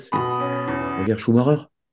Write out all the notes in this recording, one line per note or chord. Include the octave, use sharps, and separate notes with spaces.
B2 B5 D#6
C#4
E2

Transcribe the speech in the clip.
c'est. Regarde Schumacher.